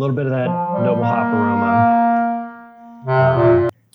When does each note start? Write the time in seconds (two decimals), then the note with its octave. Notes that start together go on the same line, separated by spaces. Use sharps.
0.43 F3
0.72 G3
1.01 A#3
3.04 C3
3.34 A#2